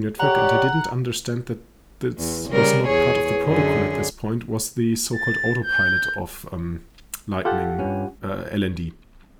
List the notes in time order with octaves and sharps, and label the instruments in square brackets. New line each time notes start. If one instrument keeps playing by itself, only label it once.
[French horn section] G4 C#5 D5 [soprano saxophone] F#5 [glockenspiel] A#5
[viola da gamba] E2
C#3 G3 A#4
E2 G#4 C#5
F#2 D3 G#4
[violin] A6
G6
[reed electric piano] F4 G4 F#5 [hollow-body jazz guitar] A4
[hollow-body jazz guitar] G2 C#4